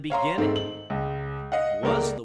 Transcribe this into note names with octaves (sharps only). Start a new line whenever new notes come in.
C#5 F5 A#5 C6
G#2 D#3 A3 C4
F#7
C#2
D#5 F5 F#5
C#2 A3 A#3 A#4 D5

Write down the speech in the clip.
beginning was the